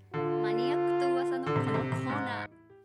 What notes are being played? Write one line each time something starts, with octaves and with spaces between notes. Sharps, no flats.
D3 F4
D3
C3
D3
C3
C3
G#2